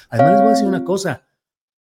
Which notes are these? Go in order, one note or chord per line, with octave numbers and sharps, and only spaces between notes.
C4 C#5 F5
C4
F4